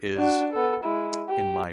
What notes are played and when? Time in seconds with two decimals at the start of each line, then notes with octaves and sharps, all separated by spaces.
0.18 D4 F#4
0.52 B3 A4
0.84 G#3 E4
1.29 G4